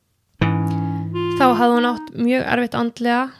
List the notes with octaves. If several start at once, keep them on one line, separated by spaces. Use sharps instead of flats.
G#2 E3 C#4
F4
D#4